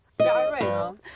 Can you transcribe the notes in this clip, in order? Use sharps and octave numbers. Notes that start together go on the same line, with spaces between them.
D#5
G2